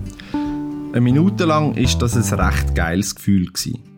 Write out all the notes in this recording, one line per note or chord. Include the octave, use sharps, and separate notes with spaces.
D4
A2
E2
G2
C#2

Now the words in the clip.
Eine Minute lang war das ein recht geiles Gefühl.